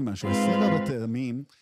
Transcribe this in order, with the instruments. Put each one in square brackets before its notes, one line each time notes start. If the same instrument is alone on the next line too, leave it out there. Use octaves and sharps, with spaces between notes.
[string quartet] G#2 C4 F4 B4 F5